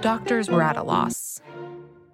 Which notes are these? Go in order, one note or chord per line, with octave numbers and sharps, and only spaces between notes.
G4
E3 F3 A#3 F4 B4 E5
A#4 F5
A#2 F3 F#3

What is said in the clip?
Doctors were at a loss.